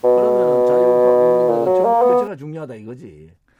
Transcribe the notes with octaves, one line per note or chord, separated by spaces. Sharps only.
B2
A#2
F#3
A#3
B3